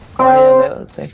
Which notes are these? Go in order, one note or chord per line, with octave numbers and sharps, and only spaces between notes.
C4